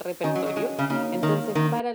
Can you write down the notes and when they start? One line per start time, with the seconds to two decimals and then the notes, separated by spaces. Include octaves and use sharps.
0.23 D#3 C#4 F#4 D#5 G#5
0.35 F#3
0.46 F#3
0.57 G#3
0.79 C#3
0.90 C#3 A#3 D#4 F#4 C#5
1.23 D#3
1.55 D#3 A#3 C#4 A#4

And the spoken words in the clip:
repertorio. Entonces, para